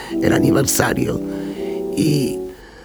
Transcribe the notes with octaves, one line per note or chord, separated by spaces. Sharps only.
B2 G3 B3 E4
A2 F#3 C#4 E4
E3 G3 D4
A2 F#3 B3 E4 G4
A2 F#3 C#4 F#4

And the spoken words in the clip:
el aniversario. Y